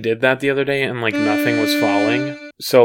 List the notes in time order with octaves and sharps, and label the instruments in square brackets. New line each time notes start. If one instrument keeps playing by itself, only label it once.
[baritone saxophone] D4